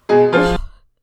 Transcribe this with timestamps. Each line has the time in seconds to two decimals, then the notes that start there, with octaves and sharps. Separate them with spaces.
0.09 B2 G#3 G#4
0.32 F3 F4